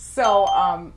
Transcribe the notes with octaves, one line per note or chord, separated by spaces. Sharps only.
G5
G5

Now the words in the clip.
So, um,